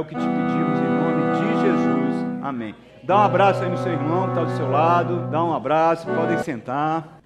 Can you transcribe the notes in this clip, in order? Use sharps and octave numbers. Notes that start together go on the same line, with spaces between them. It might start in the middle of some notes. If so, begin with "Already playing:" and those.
C3 E3 G3 B3
B2 F#3 C4
B2 F#3 A3 D4 F#4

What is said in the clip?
o que te pedimos em nome de Jesus. Amém. Dá um abraço aí no seu irmão que está do seu lado. Dá um abraço, podem sentar.